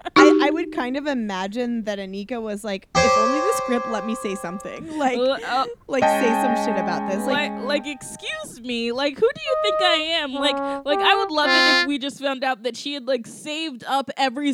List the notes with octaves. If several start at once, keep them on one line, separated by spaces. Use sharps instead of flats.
D#4 F#4 G4
G4 C5 C#5
G#3 C#4 D#5 G5 A5
D#5
C#4
G4
C4 F4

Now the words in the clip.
I, I would kind of imagine that Anika was like, if only the script let me say something. Like Uh, like say some shit about this. Like like, like excuse me like who do you think i am like like i would love it if we just found out that she had like saved up every